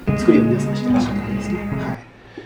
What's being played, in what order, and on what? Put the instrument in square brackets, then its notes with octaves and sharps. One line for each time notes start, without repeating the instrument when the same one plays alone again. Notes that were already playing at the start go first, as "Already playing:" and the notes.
[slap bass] D2 C#3 F#3 A#3 [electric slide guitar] G#3
[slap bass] C2 A#2 G3 A#3
C3 F3 A3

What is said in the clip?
作りを皆さんしてらっしゃる感じですね。はい。